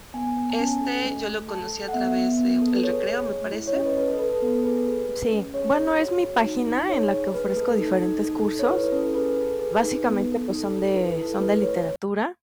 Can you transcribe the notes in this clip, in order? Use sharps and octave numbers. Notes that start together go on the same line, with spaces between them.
B3 G#5
B3
A5
C#4 G#5
A4
A3
A3
A4 A5
A4
F#5
B3 E5
B3
B3
A4
B4
G#4 C#5
G#4
A3
E4
C#5
C#4 D#5
B4
A4 B4
A4
A4 B4
A4
B3
A4
G#4 B4
G#4
A3
C#4
G#4 C#5
G#4
F#4
F#4
D#4
D#4
G#4 C#5
G#4
A3 B4
A3 A4
D#4
D#4
A4
A4
C#5
E4 B4
C#4 A4
G#4 B4
G#4 A4
G#4 B4
D#4
B3
A4
D#4 A4
A4
E4 B4
E4 A4
A3 B4
A3 C#5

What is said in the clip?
Este yo lo conocí a través de El Recreo, me parece. Sí, bueno, es mi página en la que ofrezco diferentes cursos. Básicamente pues son de son de literatura,